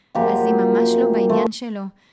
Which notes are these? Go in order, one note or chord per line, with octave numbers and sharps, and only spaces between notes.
F#2 C#3 F3 A#3 G4
F3 A3